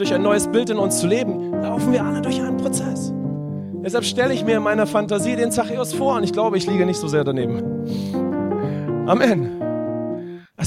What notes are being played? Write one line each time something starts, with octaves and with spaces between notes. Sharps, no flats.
A#2 D4
F3
F3
A#2 D#4
A#2
F3
G2 D#4
D3 D4
G2 D4
F3 C4
G2
D3
G2
D3
G2
F3
G2
D3 F4
D#4
G#2 D4
D#3
D#3
G#2 D#4
G#2
D#3
G#2 F4
F3
F3
G#2 G#4
G#2
F3
G2 A#3
D3
G2
F3 C4
D4
G2
G#4
D3
A#2 F4
F3
F3
A#2 D#4
A#2
F3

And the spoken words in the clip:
durch ein neues Bild in uns zu leben, laufen wir alle durch einen Prozess. Deshalb stelle ich mir in meiner Fantasie den Zachäus vor und ich glaube, ich liege nicht so sehr daneben. Amen. Das